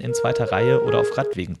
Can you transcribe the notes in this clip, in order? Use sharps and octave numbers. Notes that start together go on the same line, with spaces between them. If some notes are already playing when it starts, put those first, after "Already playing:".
A#4
C#5
A#4
G#4